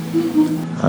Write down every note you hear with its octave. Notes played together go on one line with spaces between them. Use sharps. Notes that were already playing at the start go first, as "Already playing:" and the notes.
E4
D#4